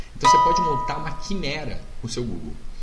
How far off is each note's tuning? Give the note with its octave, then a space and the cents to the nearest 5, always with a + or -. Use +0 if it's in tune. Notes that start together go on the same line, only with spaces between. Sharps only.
D#5 +0 B5 +0 D#6 +0